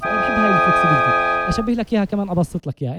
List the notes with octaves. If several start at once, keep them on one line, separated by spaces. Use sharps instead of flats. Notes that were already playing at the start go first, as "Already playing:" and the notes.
F2 E5 G5 G#5 D#6